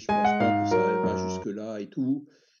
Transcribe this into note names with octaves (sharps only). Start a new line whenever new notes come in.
G#3 G#5
F#5
G#2 F5
F#3 A#4
F#2